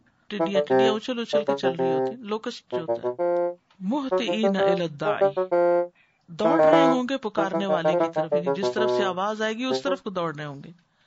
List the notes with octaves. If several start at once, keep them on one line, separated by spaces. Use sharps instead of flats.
E3
D3
C3
D3
C#3
C3
C3
B2
A#2
B2
F3
F#3
F3
G3
G3
G#3
G3
F#3
F3
E3
D#3
E3
E3
E3
D#3
D#3
F3
E3
D#3
D3
C#3
B2
B2
C3
F#3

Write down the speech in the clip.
ٹڈیاں ٹڈیاں اچھل اچھل کے چل رہی ہوتی لوکسٹ جو ہوتا ہے۔ محت ای دوڑ رہے ہوں گے پکارنے والے کی طرف یعنی جس طرف سے آواز آئے گی، اس طرف کو دوڑ رہے ہوں گے۔